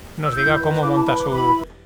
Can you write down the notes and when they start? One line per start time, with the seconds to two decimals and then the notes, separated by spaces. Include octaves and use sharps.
0.24 E6
0.34 E4 G6
0.59 B4
0.83 E4 D6
0.96 A5
1.07 B4 B5
1.20 D6
1.31 E4 B5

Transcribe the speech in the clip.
nos diga cómo monta su,